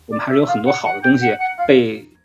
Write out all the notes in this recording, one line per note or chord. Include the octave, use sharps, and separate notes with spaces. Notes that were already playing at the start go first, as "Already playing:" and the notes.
D5
E5
F5
F#5
F#5
G5
F#5
F#5
F5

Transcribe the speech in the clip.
我们还是有很多好的东西被